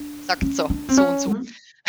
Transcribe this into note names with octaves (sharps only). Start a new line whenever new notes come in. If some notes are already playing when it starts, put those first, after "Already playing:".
Already playing: D4
C#4
D4
C4
C#4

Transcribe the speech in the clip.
sagt so, so und so. Mhm.